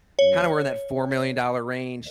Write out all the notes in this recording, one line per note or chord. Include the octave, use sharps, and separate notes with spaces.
C#5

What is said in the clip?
Kind of were in that four million dollar range.